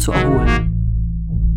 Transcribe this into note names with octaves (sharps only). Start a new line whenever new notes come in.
D#3 F#3 G#3 D#4 F#4
A#3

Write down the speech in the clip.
zu erholen.